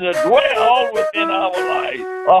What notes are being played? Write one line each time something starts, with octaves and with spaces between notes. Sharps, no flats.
D#5
C#5
B4
A4
C#5
D#5
E4
F#4
F#4